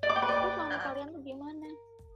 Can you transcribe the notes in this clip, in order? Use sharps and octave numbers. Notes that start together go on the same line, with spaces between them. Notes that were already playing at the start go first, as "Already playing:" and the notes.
D5
D6
G5
B4
D5